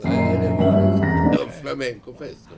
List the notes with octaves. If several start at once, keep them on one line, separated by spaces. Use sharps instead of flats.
A#1 F#2 F#4 A#5 C7
G2 F#3 C#4 E5 F#7
E1 F2 A#5 A#6
G#2 G3 A#3 B3 D4 D#4